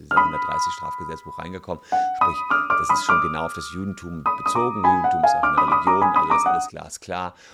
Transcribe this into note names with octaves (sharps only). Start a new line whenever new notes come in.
F6
B5 D#6
F#5
B5 D#6
D6 F6
D6 F6
B5 D#6
D6 F6
B5 D#6
D#6
A#5 D6
G#5 B5
F#5
F5 G#5
D6 F6
B5 D#6
D6
B5 D#6
A#5 D6
G#5 B5
B5 D#6
A#5 D6
F#5